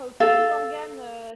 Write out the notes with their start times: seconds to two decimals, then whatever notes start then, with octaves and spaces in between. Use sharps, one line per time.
0.20 A4 F5